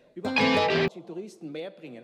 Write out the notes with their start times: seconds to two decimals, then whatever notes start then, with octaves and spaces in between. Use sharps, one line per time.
0.25 C4
0.38 A3 C4 B4 G#5
0.54 A4 D#5
0.70 E2 G4